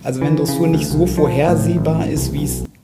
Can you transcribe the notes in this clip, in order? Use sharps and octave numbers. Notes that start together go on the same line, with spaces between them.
E3
C#3
D2
C2
F3
A2
A1
C2
B1